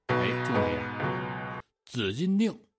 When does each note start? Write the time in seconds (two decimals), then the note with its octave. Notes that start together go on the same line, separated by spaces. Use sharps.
0.09 B1 B2 B3
0.55 G#2 G#3 B3
1.00 C#2 B2 F#3